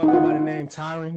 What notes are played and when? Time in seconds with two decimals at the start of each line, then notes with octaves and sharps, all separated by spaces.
0.03 D#4
0.08 F#5
0.13 F4